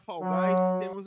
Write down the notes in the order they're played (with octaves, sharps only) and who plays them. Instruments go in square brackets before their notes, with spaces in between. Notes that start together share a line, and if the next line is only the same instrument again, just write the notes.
[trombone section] F#3